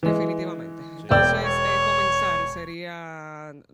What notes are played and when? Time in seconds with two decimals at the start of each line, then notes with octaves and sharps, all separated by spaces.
0.03 E3 G#3
1.11 E1 D5 G5 E6
1.45 C#5